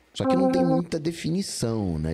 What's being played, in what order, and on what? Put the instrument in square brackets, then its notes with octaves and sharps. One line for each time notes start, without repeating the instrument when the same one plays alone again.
[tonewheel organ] C4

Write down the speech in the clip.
Só que não tem muita definição, né?